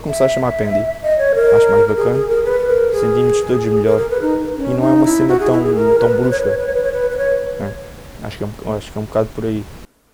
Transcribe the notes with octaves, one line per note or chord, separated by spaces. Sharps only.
E5
D#5
C#5
A#4
G#4
G#4
A#4
B4
A#4
G#4
A#4
A#4
B4
D#4
C#4
D#4
E4
F#4
G#4
E4
G#4
A#4
B4
B4
C#5
B4
C#5
B4
C#5
B4
C#5
B4
B4
C#5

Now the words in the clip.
começar a chamar Pandy. Acho mais bacana. Sentimos todos melhor. E não é uma cena tão, tão brusca. É. Acho, que é um, acho que é um bocado por aí.